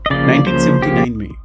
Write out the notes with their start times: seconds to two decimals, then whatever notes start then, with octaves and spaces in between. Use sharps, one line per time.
0.06 D#5
0.10 C#3 F3 A#3 D5
0.46 C#3 F3 A#3 C5
0.82 C#3 F3 A#3 G4